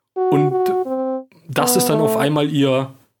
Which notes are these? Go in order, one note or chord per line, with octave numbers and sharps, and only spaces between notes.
F#4
F#4
C4
B3
A3